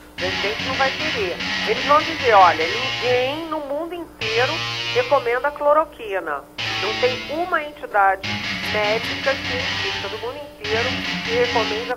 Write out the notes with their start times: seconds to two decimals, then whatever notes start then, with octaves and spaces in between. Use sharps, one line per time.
0.20 F#2
0.30 F#2
0.39 F2
0.60 F#2
0.73 F2
0.80 F#2
1.00 F2
1.40 F#2
1.48 G2
1.58 F#2
1.76 F2
1.80 F#2
2.00 G2
2.20 G2
2.41 A2
2.61 A#2
4.22 A#2
6.59 A#2
6.63 A2
8.24 G#2
8.44 G2
8.64 F#2
8.84 F2
9.04 F#2
9.24 G2
9.45 F#2
9.60 F#2
9.64 G2
10.65 F#2
10.75 G2
10.85 F#2
11.05 F2
11.25 F#2
11.45 F#2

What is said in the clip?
O presidente não vai querer. Eles vão dizer, olha, ninguém no mundo inteiro recomenda cloroquina. Não tem uma entidade médica, científica do mundo inteiro que recomende a